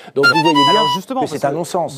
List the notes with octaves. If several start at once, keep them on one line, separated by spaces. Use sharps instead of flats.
F6
A5
A#5
B5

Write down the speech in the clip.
Donc vous voyez bien que c'est un non-sens.